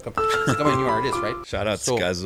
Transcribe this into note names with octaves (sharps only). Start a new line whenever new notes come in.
A4 E6
F6
E6
G4 C6
B5
F4 D6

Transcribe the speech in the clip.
Comme, c'est comme un new artist, right? Shout out So.